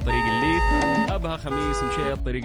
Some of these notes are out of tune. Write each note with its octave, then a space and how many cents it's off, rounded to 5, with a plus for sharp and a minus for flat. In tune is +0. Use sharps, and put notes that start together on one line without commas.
G#4 +0 A#5 -30
G#4 -35 B4 -5